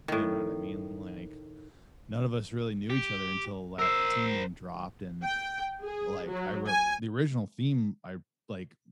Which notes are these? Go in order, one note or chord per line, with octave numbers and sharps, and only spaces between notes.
A2 D#3
G4
A#4 C5 E6
G5
G#4
F#3
G#5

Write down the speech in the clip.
You know what I mean? Like none of us really knew each other until that team name dropped. And like I wrote the original theme, I like